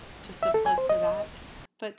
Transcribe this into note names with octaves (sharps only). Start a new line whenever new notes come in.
E5
A4
G#5
C5
D#5